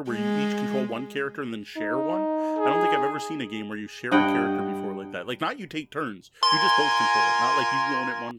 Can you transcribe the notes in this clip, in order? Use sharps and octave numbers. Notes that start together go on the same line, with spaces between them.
G#3
D#4
G#4
G2 D#5 F#5 G5
F4 A#4 G#5 C6